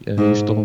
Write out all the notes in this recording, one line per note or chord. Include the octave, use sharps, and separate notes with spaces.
G#2